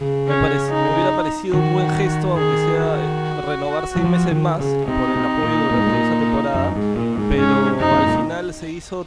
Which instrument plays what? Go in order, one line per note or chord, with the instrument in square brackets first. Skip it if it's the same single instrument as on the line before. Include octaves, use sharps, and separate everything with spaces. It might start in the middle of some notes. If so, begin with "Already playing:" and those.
Already playing: [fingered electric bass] C#3
[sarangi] C#4
D#4
[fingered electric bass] D#3 [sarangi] F#4
[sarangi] G#4
F#4
[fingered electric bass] F#3
F3
D#3
C#3
[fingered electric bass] C3 [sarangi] D#4
[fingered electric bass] C3
A#2
A#2
G#2
A#2
F#2
G#2
A#2
G#2
[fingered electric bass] G#2 [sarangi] C#4
[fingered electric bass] F#2 [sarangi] D#4
[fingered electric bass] C#3
C3
A#2